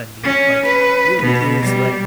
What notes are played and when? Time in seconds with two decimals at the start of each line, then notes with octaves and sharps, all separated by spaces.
0.22 C#4
0.65 B4
1.22 B2
1.60 G3